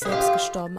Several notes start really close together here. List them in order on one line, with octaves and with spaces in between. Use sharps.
B4 G#4 G4 F4